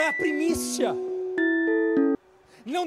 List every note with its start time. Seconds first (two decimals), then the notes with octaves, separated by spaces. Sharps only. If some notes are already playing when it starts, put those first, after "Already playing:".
Already playing: B6
0.19 F#4
0.49 B3
0.79 F#4
1.08 F#4
1.38 E4 A6
1.67 A4
1.97 C#4